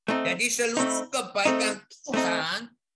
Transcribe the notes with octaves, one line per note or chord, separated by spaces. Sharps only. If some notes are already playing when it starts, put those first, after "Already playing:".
A3 C4 D#4
A3 C4 D#4
A3 C4 D#4
A3 C4 D#4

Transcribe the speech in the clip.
Jadi seluruh kebaikan Tuhan